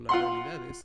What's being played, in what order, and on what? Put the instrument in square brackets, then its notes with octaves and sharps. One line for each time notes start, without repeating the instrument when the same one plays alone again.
[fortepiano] F4 F#5 C6